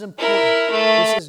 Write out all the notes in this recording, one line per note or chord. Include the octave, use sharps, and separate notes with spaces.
E4 A#4
A3